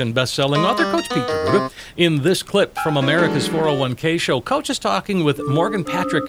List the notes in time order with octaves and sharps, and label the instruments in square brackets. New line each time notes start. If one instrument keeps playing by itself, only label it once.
[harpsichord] G#3
G3
A#5
B3
D#3
C3
[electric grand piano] G5 G#5 E6 F6
C4 E4 C#5
E3 F#3 G#3 D4 A4
F#4 D5
[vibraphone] D4 A4 D6
C#4 D4 C5 D#6 E6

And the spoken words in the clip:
and best-selling author, Coach Pete D'Arruda. In this clip from America's 401k show, Coach is talking with Morgan Patrick